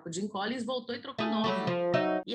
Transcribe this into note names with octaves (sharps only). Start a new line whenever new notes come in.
A3 G#4
F#3 G3 A3
F3
F#3 D#4 E5